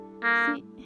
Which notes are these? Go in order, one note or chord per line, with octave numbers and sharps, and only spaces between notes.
A#3